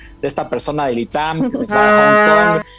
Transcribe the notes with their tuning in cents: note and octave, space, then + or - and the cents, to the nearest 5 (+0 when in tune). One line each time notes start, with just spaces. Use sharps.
G#3 +20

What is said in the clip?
de esta persona del ITAM que se va a Hong Kong.